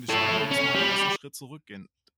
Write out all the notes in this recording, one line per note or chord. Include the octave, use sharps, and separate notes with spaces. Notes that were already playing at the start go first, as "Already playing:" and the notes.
A4 C#5
C#4
G3